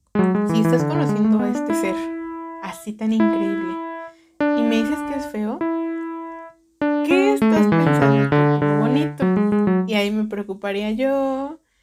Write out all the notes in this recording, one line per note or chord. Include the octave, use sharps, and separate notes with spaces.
G#3
F#3
G#3
E3
E3
D3
D3
G#3
A3
B3
D4
E4
E4
E4
D4
E4
D4
C#4
A3
G#3
E3
D3
C#3
D3
D3
F#3
G#3
G#3
F#3